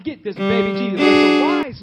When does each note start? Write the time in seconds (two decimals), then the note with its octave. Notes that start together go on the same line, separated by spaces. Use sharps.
0.37 G3
0.97 D4 F#4 G#4